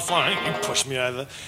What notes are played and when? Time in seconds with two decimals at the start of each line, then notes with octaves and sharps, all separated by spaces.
0.08 F3 C4
0.37 A#3
0.45 G#3
0.54 F3
0.64 G#3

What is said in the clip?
Fine, you push me over.